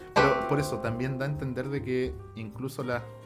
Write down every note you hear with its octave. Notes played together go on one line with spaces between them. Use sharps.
A3 C4 G4 B4